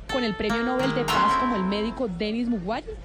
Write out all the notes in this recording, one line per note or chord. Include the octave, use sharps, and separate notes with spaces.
A4
A#3
D#3 G#3
A3 B3 C#4 A#5 C6 E6
C4 E4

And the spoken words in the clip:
con el Premio Nobel de Paz como el médico Denis Mukwege.